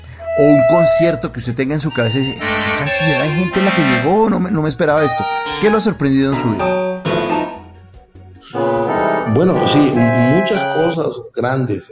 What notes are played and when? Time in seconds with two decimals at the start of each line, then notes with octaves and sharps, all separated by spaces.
0.21 E5
1.90 A#5
2.40 G2 G#3 A3 A4 D#5 G5
2.86 C5 C#5 G5 A5 C#6 A6
3.22 F4
3.52 F3 G3 A3 C4
4.98 D#5 G5
5.18 A#4
5.46 D3
5.64 G#5
6.32 B2 D3 E5 A#5
6.59 F#3 G5 A5 D#6
7.05 G#1 F3 A3 B3 E4 F#4
7.30 D#4 E4 A5 A#5
8.54 A#2 C#3 B3
8.88 C3 E3 G3 G#3 D#4 A4
9.25 D5
9.54 D3 F3 G#3 B3 G4
9.96 C5 E5 G#5
10.54 C#3 G5 F#6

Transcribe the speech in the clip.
O un concierto que usted tenga en su cabeza y dice, es que cantidad de gente la que llegó, no me, no me esperaba esto. ¿Qué lo ha sorprendido en su vida? Bueno, sí, muchas cosas grandes.